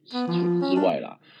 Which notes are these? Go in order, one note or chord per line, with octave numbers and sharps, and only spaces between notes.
B3
F3
C#4
D4